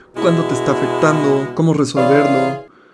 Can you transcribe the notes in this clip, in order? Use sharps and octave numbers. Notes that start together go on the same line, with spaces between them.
B2 G#3 E4
E3 F4 G#4 B4 C#5 D5 F5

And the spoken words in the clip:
cuándo te está afectando, cómo resolverlo.